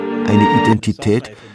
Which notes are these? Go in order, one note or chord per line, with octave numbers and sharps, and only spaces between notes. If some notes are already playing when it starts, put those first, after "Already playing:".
Already playing: D3 G3 A#3 D4
A#5